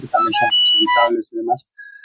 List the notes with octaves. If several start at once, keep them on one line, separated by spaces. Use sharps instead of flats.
E6
G#5
F#7
B5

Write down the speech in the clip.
Que también son falsificables y demás.